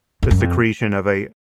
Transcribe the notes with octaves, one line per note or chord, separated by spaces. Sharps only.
F2
F#2
F2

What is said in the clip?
the secretion of a